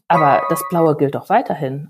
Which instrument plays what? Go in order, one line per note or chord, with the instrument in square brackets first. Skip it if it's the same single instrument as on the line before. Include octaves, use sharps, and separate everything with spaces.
[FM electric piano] C#5 B5 C#6 D#6 B6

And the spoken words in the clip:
Aber das Blaue gilt doch weiterhin.